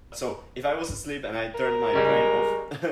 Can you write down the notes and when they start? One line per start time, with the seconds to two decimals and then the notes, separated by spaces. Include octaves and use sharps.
1.55 A#4
1.93 C#3 G3 G#3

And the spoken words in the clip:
So if I was asleep and I turned my brain off,